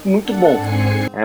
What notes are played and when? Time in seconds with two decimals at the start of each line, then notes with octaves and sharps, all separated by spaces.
0.21 D4 A4 F#5
0.56 G#2 C4 G#5 C7 C#7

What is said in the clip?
muito bom. É,